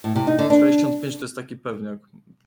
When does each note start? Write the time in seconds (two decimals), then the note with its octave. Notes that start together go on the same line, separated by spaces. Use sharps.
0.04 A2
0.16 C3
0.27 D#4
0.39 D3
0.50 D4